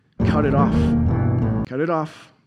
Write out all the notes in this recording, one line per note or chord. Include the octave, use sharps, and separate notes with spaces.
A1 F2 A2 G3
G#1 A2 C#3
E3 F#3 G3 A3
E1 D#2 A#3
G2 B2 E3
A1 A2